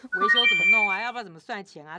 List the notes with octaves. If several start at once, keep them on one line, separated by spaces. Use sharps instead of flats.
F#6
D6
A#6
G7
D7